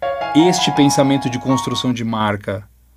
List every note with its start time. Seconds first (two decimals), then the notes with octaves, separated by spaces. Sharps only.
0.02 C#5 F5
0.21 F5 G#5
0.39 F#5 A#5
0.58 G#5 B5
0.76 G#5 B5
1.49 A#5 C#6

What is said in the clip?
este pensamento de construção de marca